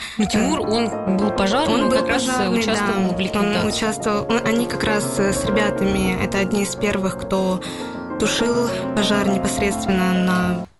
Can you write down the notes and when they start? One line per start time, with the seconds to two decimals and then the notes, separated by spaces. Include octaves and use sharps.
0.19 A#3 F#5
0.26 F5
0.33 A2 D#5
0.40 F5
0.48 F3 D#5
0.63 A2
0.77 A#3 F5
0.92 A2 D#5
1.07 F3 C#5
1.21 A2 C5
1.36 A#3 C5
1.51 A#2 C#5
1.65 F3 C#5
1.80 A#2 C5
1.94 A#3 C5
2.09 A#2
2.24 F3
2.39 A#2
2.53 A#3
2.68 A2
2.82 F3
2.95 A2 F5
3.04 D#5
3.11 A#3 C#5
3.26 A2 D#5
3.41 F3 F5
3.55 A2 D#5
3.70 A#3 D#5
3.85 C#3 F5
4.00 F3 D#5
4.14 C#3 C#5
4.29 A#3 C5
4.44 C#3 C#5
4.58 F3 C#5
4.73 C#3 C5
4.88 A#3 C#5
5.02 C3
5.16 D#3 C#5
5.27 C5
5.32 C3 C#5
5.46 A#3 C5
5.54 C#5
5.61 C3 C5
5.75 D#3 A#4
5.91 C3
6.05 A#3 A#4
6.15 A#4
6.19 A#2 C5
6.33 F#3 A#4
6.48 A#2 A4
6.63 A#3 C5
6.78 A#2 C#5
6.92 F#3 C#5
7.07 A#2 C5
7.20 A#3 C#5
7.32 F2 C5
7.51 D#3
7.66 F2
7.80 A#3 A#4
7.95 F2
8.10 D#3 C5
8.24 F2 C#5
8.39 A3 A#4
8.53 C3
8.68 F#3 C#5
8.83 C4
8.98 A3 D#5
9.13 C3
9.27 F#3 F5
9.42 C4
9.56 A3 F5
9.71 A2 F5
9.86 F#3 F5
10.00 C4 F5
10.15 A3 D#5
10.29 A2
10.35 F5
10.45 F#3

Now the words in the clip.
Ну, Тимур, он был пожарным, он был как пожарный, раз участвовал да, в ликвидации. Он участвовал, он, они как раз с ребятами, это одни из первых, кто тушил пожар непосредственно на